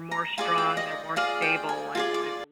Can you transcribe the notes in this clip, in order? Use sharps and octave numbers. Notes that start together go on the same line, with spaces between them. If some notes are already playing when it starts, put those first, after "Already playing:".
A#5
F4 G#4 D5 G#5
G5
D#5
F4 G#4 D5 F5
G5
G#5
F4 G#4 D5
D6